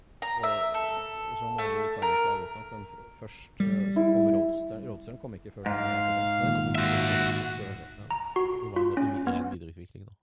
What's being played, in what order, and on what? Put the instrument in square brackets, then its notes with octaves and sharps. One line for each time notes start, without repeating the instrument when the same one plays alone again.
[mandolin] A#5
E5
A4
A3
A#4
[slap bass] G3
[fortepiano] E4
[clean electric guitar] G#2 [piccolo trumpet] F5
[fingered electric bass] G#1 A#2
[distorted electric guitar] F#4 E5
[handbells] A#5
F#4
F4
C#4
B3